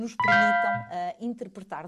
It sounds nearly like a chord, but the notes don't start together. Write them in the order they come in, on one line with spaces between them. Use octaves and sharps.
B5 B6 F5 G6